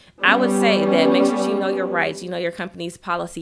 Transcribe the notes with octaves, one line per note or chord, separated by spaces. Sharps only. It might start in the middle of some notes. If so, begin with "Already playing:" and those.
G3 B3 C#4